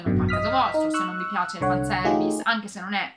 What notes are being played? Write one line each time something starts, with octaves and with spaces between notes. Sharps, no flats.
G#1 F#2 B2 D3
D#5 D#6 F6 B6
D#4
C#6 E6 F#6
C2 D3 C#5 F#5
A3 D#4 F4 G4 G#4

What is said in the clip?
non fa il caso vostro se non vi piace il fanservice anche se non è